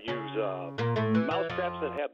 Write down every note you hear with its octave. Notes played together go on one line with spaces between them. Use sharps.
C#3 C#4
A#2 A#3
A2 A3
E3
E3
F2 F3